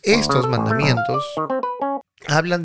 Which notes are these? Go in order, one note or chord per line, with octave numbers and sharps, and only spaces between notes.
D2
C#3
A4
A1
A3
B1
F5
D5
D#3
C4
B4
C#4